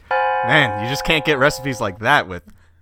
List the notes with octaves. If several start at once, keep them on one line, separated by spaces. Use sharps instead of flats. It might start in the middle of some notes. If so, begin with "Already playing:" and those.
C5 F#5 G#5 B5 F6 A6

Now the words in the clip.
Man, you just can't get recipes like that with